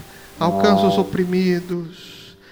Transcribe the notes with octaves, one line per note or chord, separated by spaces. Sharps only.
G2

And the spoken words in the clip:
alcança os oprimidos,